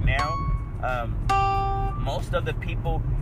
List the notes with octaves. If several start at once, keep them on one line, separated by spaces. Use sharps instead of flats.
C#6
G4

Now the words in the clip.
now, um, most of the people